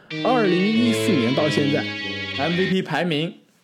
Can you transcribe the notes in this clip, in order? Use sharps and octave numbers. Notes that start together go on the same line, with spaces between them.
D#3 G4
F#4
F#4
A2 F#4
F4
E4
F4
E4
G#2 C#4
G2
F#2 C#4
C4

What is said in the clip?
二零一四年到现在，MVP 排名